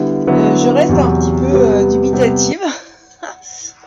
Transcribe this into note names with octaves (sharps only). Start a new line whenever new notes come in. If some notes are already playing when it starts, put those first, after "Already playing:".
Already playing: D3 G3 B3 E4
D3 F#3 B3 E4
E2 C3 F#3
C3 G3 B3
C3 G3 B3